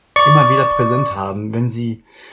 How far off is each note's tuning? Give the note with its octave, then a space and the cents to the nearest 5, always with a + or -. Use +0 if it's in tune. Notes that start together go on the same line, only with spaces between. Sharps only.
D5 +0 C#6 +10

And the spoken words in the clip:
immer wieder präsent haben, wenn sie